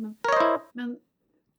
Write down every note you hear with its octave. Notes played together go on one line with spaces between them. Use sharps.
E4 A#4 C5 C#5 D#5